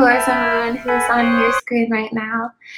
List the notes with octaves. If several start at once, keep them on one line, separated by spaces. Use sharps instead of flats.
E5 G5 A5 B5 F6
A4 B4 F#5 G#5 B5
C5 C#5 G5 C6 D#6 F#6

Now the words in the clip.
Laura Zimmerman, who's on your screen right now,